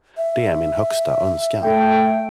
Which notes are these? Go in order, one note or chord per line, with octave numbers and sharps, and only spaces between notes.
E5
A3 G5